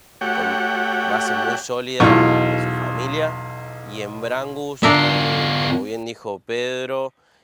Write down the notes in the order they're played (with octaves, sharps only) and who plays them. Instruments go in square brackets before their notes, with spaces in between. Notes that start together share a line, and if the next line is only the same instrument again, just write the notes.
[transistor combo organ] A3 F#4 G4 C#5 F#5 G5
[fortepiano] B1 E2 B2 F4 C#6
[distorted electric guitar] B3 F4 [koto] D4 A#4 E5